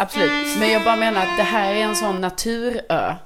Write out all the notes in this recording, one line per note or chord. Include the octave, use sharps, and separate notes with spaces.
D4
E4
F4
F4